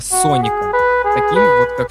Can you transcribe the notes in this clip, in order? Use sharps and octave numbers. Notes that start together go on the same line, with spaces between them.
F#4
G#4
B4
G#4
B4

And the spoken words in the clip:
с Соником таким, вот как